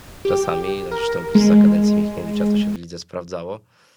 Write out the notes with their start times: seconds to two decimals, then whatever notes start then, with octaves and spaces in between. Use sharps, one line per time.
0.25 G4
0.91 A#4
1.35 G#3